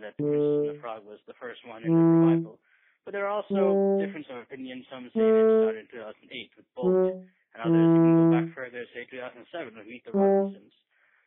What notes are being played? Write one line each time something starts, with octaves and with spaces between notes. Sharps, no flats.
D3
E3
G3
A3
F#3
E3
G3